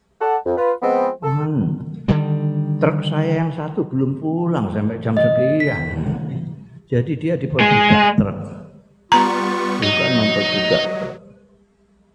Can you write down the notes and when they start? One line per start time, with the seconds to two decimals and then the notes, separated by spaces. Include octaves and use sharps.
0.21 A4 D5 F#5 A5
0.46 F2
0.58 F4 B4
0.82 F3 G#3 B3 C4
1.23 A4
2.08 D3 D#3 G3
5.17 D#5
5.60 B6
7.60 G#3
9.12 G3 B3 F4 A#5 C#6
9.83 F#3 D#4 D#5